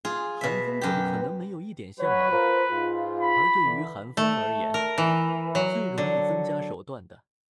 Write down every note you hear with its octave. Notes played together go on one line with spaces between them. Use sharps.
F4 G#4
B2 E5
F#2 G4
F#3 F#4 B4 C#5
F4 A#4 C5
G#2 F4
B5
D3 E3
A3
A#4
E3
F#3
D3